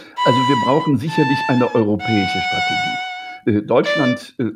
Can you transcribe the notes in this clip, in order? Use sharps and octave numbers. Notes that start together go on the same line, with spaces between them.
B5
A5
F#5
D5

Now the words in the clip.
Also wir brauchen sicherlich eine europäische Strategie. Äh, Deutschland